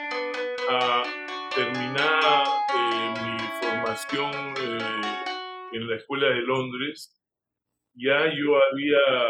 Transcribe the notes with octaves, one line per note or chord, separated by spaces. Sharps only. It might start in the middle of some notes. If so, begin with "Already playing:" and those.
Already playing: D4
B3
B3
B3
F#4
D4
F#4
D4
G#4
C#4
G#4
G#4
C#4
E4
C#4
E4
C#4
C#4
A3
C#4
A3
C#4
F#4
F#4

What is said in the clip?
a terminar eh, mi formación en la escuela de Londres ya yo había,